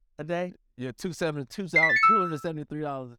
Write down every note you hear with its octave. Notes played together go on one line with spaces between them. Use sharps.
C7
B6
A6
C#7
E6